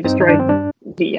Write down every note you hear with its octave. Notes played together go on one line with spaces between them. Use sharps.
G2 C4 D#4
D#3 D#4
D4
G2
C4
G3 D4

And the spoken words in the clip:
destroyed the